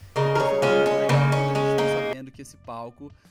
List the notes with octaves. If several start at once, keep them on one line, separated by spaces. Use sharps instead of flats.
C#3 A#4 D#5
A#4
G#4 C#5
G#3 C#4 F4
C#4
C#3 A#3 D#4
C#4
G#3 C#4
A#3 D#4